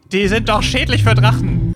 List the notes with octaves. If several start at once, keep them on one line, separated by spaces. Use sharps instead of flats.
D1 D3
C2
G#2
B2 D4
E3 C#4
A1 E3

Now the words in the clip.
Die sind doch schädlich für Drachen.